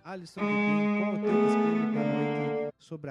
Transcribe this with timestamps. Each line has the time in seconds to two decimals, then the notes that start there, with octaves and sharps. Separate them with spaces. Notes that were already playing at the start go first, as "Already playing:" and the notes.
0.38 G#3
1.23 A3 B3 G#4
1.93 D3 A#3